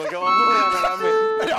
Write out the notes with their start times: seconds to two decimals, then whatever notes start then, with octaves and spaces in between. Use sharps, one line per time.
0.23 C#6 E6
1.01 A4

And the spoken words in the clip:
pakai obor rame-rame. Ada